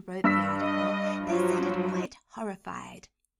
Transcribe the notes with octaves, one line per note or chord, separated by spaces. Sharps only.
G2 E6 B6
D#5
F3 F#3